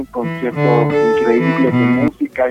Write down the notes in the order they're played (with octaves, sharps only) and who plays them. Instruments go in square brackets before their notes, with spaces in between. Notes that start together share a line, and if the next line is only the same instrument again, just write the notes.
[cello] E3
D3
A4
E3
B2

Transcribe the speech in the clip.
un concierto increíble de música,